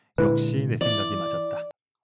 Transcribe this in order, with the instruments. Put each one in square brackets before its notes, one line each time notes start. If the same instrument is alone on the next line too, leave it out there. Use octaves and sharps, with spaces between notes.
[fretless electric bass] A#2 D3 G#3 [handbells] E4 B4
[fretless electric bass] E3 [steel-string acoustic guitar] D5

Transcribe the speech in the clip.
역시 내 생각이 맞았다.